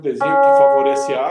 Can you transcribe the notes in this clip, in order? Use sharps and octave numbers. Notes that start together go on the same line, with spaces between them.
C#4